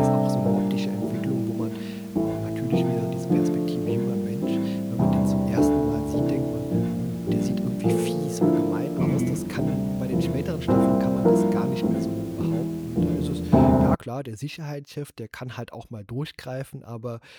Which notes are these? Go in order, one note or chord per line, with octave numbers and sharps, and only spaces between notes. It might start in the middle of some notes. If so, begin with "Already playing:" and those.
Already playing: C3 G3 D4 A4 D5
A#2 G3 A#3 D4
A2 E3 G3
A2 G3 A#3
A1 A2 E3
C3 F3 A#3
D3 F3 A3
A#2 G3 A#3 F4
A2 E3 G3 C4 E4
E2 C3 E3 G3 D4
D2 D3 A3
C3 E3 A3 D4
A#1 A#2 F3
A#1 A#2 G3 D4 G4
A#2 F3 A3
D3 F3 A#3 E4
G1 F2 E3
D2 C3 G3
E2 C3 F3 A#3 E4
C2 A#2 G3 C4 E4
G2 F3 A#3 E4 A#4
A1 A2 F3 C4
E1 E2 E3
F1 E2 D3 F3 A#3
E1 D2 C3 G3 C4